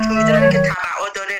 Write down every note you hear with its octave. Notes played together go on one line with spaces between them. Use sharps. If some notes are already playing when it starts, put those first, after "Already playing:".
Already playing: A3
D#3 E5
D#5
F#3 C#5
C#5